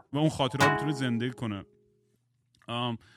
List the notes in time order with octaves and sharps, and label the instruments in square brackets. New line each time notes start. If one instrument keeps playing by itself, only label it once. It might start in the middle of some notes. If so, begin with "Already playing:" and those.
[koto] G#3 E4 F#4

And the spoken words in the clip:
و اون خاطره رو می‌تونه زنده کنه. آم،